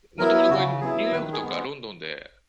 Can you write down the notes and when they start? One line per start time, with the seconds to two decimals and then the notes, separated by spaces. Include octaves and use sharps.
0.19 F#3 B3 E4 A#4
0.50 C#3 F#4
0.81 F#3 B3 E4 G#4
1.12 D#3 B4
1.33 G#4
1.43 G#3 B3